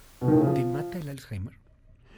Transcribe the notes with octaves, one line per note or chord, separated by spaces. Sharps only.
B2
D#3
A2
C#3
F3